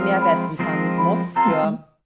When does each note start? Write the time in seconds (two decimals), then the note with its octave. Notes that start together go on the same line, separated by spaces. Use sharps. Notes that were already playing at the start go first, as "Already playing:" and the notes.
Already playing: F3 G#3 C4 F4 A#4
0.21 B5
0.59 F3 G#3 C4 F4 A#4
0.98 B5
1.36 C4 F4 A4 A#5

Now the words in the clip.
Mehrwert liefern muss für mhm.